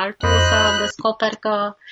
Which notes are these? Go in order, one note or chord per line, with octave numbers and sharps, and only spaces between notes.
F2 C5 D#5 B5 F#6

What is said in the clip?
altul să descoperi că